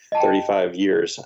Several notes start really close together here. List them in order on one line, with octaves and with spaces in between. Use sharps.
D#5 A5 A#5 G5